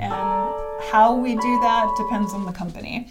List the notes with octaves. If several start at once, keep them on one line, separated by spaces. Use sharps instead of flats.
A4 D5 G#5 A#5
C#5 B5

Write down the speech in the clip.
and how we do that depends on the company.